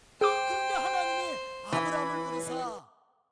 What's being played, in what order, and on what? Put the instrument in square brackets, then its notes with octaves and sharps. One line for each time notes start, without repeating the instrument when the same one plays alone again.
[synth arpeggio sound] G#4 D6 [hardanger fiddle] C5 [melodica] G5
[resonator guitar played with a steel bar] E3 [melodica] B5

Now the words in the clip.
그런데 하나님이 아브라함을 부르사